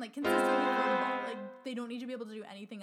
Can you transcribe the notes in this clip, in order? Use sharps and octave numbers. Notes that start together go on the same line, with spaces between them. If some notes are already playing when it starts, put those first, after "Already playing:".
G#3 B3 C4 F4 C5